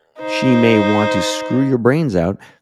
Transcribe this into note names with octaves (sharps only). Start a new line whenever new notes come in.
D#4 C5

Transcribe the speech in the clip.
she may want to screw your brains out.